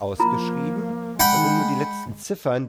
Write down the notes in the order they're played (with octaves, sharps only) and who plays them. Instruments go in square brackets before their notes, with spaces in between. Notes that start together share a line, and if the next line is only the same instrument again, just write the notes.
[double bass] F3 A#3 [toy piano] E4 F4 A#5
[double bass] G#3 [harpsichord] F#5 G5 B5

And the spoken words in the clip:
ausgeschrieben, da sind Mhm. nur die letzten Ziffern